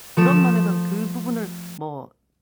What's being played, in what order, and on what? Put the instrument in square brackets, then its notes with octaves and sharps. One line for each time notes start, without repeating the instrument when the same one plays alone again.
[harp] F3 A3 D7 E7